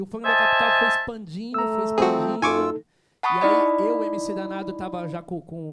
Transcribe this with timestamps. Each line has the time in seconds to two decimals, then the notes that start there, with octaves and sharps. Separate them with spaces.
0.24 C5 D#5 E5 G#5 A5
1.54 A3 A#5 E6
1.98 F3 C4 F#4 G#4
2.42 F#2 D#4 F4 A4 G#5 C#6 D6 E6
3.23 F#5 A5 B5 C#6 D#6
3.41 D#4 E4 D5 D#5 B5